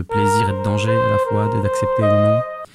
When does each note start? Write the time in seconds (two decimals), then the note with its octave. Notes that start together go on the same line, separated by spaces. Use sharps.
0.10 A#4
0.49 C5
0.87 C5
1.26 A#4
1.63 C5
2.01 D#5